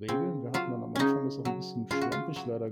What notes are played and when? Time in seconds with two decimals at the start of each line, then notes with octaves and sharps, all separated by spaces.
0.08 C#3 C4
0.54 F#3 F4
0.95 C#3 C#4 D#4
1.45 F#3
1.91 C#3 F4
2.01 F#4
2.12 F4
2.36 F#3